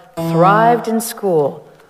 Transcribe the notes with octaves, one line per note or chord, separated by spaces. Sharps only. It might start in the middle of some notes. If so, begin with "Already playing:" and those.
E3